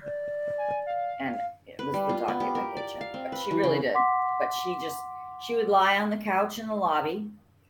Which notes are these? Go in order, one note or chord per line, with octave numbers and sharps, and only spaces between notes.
D5
G#5
F5
B4
G3
F4
B3
G4
A#4
D5
F5
C4
B4
E3
C#3
F#5 C6 D6 B6